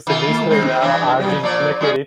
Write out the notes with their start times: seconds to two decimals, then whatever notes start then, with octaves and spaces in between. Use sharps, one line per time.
0.07 D#3 F4 A4
0.50 D#2 C4
0.81 G2 E3 D4
1.24 A#2
1.43 A#2 F3 D5
1.81 G3 C#4 G#4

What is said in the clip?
ser meio estranho né? a Argentina querer,